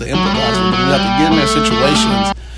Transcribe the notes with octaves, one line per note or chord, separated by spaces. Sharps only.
F#3
G3
A3
F#3
F#3
G3
A3
A3
G3
A3
G3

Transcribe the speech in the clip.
to empathize with them. We have to get in their situations